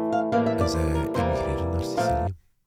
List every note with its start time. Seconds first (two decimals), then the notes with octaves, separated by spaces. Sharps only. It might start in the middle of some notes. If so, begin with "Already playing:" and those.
Already playing: A2 E3 A3
0.12 F5
0.32 A2 E3 G3 A#3 F5
0.46 E5
0.61 D5
0.74 C5
0.95 A#4
1.14 C3 E3 G3 A#3 C5
1.35 D5
1.97 A#2 F3 A3 F5